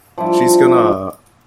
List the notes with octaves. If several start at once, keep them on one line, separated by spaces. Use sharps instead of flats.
F3 G3 D4 E4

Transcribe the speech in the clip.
she's gonna,